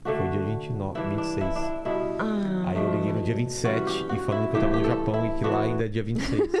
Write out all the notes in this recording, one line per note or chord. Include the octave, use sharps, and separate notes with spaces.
D3 A3 D4 F#4
E3 G3 D4 E4
D4
E4
D4
E4
B2 G3 B3 D4 E4
B2 A3 D4
E3 G3 C#4 F#4
G4
F#4
E4
G2 E3 A3 G4
G4
A4
E4
A2 E3 B3 D4 F#4